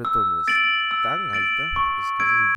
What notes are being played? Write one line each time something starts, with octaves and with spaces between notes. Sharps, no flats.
E6
A6 D7 F#7
E6
A6 D7 F#7
C#6
E6 G#6 D7